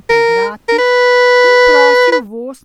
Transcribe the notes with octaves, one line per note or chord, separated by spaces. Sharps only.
A#4
A#4
B4
B4